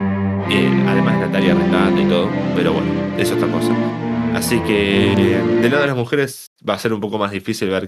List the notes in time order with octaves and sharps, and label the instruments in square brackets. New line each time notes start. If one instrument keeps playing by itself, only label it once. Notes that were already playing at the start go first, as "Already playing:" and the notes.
Already playing: [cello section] G2
[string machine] C3 G3 C4 [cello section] F3
[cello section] E3
[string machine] E2 D3 F3 C4 F4 [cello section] G3
[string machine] F2 C3 E3 G3 D4 [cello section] F3
[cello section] F3
[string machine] A#2 A3 D4 F4
[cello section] E3
[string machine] E2 E3 A3 [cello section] A#2
[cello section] F2
[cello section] G2 [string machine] A#2 A3 D4 F4
[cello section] F3